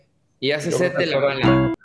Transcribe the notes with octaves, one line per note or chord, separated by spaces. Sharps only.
C2 E4 C#5 F5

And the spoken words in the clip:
Y hace sete la mala.